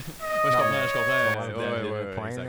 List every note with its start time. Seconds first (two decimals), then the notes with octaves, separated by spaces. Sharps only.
0.22 D#5
0.61 C#5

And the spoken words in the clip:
Ouais, je Non, comprends, mais je comprends. tu comprends euh, ouais, ouais,